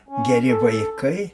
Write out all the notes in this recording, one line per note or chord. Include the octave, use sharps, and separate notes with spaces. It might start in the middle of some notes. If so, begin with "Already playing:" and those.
C#4
A4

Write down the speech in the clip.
geri vaikai.